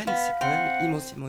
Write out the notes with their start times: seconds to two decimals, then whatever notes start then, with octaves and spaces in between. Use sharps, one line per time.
0.07 B3 F5
0.41 C4 F#5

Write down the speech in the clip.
Rennes, c'est quand même immensément